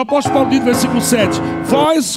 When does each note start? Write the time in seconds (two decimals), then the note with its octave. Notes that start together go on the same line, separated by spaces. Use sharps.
0.09 G#5
0.25 E2 C#3 E3 G5
0.73 E2 C#3 E3 C5
1.20 E2 C#3 E3 C5
1.68 C#3 E3 A#4